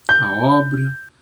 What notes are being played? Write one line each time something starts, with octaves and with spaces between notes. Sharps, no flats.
G6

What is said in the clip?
a obra,